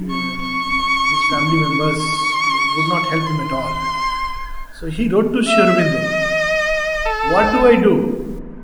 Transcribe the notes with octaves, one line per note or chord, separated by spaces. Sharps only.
C#6
C#6
C#6
C6
E5
D#5
A4